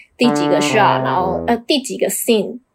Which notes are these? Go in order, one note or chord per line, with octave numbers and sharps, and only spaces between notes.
D3
C3
E2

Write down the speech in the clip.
第几个 shot，然后呃第几个 scene，